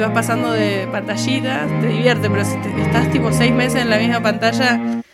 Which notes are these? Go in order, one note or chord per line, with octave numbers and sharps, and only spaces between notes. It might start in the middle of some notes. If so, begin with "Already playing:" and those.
Already playing: A#2 F3 G#3
D#4
A#2 G#3
C4
A#2 G#3 D#4
D#2 D#3 G#3 C4
G#2 F3 G#3 C4
F2 C3 D#3 G#3 D#4
D#2 D#3 A#3 C4
A#2 F3 A#3
A#2 A#3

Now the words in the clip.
vas pasando de pantallitas, te divierte, pero si te- estás tipo seis meses en la misma pantalla,